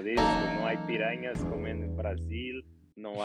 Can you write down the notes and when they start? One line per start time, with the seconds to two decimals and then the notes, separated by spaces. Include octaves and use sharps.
0.17 F#2 E3 A#3 D#4 A4
1.35 E2 D4